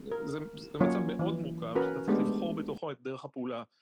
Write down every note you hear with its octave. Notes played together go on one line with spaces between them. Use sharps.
A#4
F#3 A#3 C#4 F4 C#5
E3
C#4 F#4 A#4 B4
G#3 A3 B3 D4 G4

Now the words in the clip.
זה, זה מצב מאוד מורכב, שאתה צריך לבחור בתוכו את דרך הפעולה